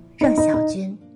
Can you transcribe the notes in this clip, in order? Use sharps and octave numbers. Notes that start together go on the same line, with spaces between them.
D#4
D#4
D#4